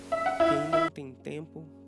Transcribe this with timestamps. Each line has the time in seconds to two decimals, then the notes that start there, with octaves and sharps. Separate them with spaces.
0.12 E5
0.26 F#5
0.40 E4 E5
0.73 E4 E5